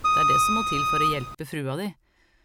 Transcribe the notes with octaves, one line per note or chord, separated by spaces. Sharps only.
D#6